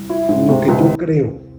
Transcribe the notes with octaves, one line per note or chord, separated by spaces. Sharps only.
E4
G#2
C3
C#2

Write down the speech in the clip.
lo que yo creo,